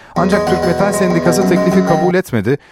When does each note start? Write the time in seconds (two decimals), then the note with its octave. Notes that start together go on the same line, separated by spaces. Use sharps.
0.17 E2
0.32 G#3 G#4
0.47 E2 F#5
0.63 B2 F#5
0.79 E2
0.94 G#3
1.10 E2
1.25 B2
1.42 F#2
1.56 G#3
1.72 F#2
1.88 D#3